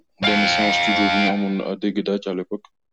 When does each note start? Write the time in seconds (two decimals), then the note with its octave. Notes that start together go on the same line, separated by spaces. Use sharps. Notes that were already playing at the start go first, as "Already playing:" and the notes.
0.24 F5 G5